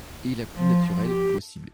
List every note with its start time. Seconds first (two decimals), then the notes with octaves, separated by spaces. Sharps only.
0.56 F3
1.02 G4